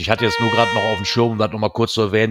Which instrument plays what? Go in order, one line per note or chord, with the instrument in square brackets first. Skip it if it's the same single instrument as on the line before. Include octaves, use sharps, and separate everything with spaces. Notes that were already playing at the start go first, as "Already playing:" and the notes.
[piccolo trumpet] A#4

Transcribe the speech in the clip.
Ich hatte jetzt nur gerade noch auf dem Schirm, um das nochmal kurz zu erwähnen,